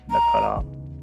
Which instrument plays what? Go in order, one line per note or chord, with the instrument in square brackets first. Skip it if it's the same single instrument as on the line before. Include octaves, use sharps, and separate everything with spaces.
[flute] A#5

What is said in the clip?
だから